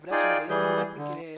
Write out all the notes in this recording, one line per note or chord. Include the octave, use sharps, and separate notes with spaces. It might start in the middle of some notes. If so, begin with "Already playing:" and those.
D#4 F4 G#4 D5 G5 G#5
E3 G3 G#4 G6
D3